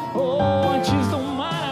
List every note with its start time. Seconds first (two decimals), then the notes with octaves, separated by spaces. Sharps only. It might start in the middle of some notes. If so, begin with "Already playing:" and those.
Already playing: A#5
0.15 F3
0.39 G2 G5
0.63 F3 G5
0.87 G2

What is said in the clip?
Oh, antes do mar